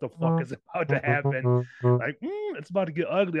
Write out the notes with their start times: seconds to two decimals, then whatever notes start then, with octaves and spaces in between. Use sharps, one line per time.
0.18 E3
0.89 C#3
1.07 B2
1.24 C#3
1.42 B2
1.83 B2